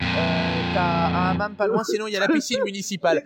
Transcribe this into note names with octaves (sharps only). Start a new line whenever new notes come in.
F2 A#2